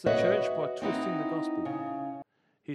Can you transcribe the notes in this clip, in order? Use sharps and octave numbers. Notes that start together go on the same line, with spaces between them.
F#4 B4 C#5 D#5 E5 F#5
C4 D#4 E4 F#5
C#3